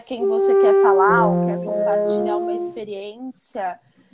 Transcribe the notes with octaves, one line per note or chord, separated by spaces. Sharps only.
G4
F3
G#3
F4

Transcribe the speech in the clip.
quem você quer falar ou quer compartilhar uma experiência.